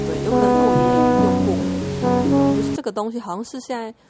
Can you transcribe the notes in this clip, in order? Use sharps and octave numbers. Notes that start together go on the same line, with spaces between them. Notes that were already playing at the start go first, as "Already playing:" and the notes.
Already playing: C#2 G#3 D#4
C#2
G#3 B3
D#4
B2
D#4
F#2
F#2
F#2
C#3
F#2 B3
C#3
C#4
G#3